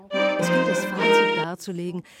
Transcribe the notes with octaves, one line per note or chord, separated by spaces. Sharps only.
G3 C4 D#4 D5
F3 A#3 D#4 C5
G3 D4
F3 G#3 D#4 A#4